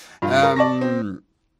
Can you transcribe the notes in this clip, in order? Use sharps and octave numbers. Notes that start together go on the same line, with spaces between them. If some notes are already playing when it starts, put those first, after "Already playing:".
G2 F4
A#4
D5 A5 C#6 A#6
C4